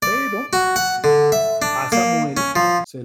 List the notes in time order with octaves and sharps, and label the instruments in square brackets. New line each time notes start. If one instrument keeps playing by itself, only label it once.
[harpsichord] D5
F#4
F#5
D3
E5
D4
A#3
C#4
F3